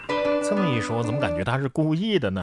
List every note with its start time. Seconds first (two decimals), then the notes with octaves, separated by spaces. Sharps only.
0.09 D4 B4
0.25 D4
0.41 D4
0.57 B3
0.73 B3
0.88 D4
1.04 D4
1.20 D4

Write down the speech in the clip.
这么一说，怎么感觉他是故意的呢？